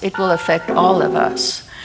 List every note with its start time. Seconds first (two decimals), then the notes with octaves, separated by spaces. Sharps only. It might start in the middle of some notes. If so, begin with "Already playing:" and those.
0.14 A5 A#5 F6 F#6
0.68 A3 A#3 C4 F#4 G4 A#4